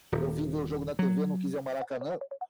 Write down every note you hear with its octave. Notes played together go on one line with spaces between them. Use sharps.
D#1
F#3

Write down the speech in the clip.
Eu vim ver o jogo na TV, não quis ir ao Maracanã.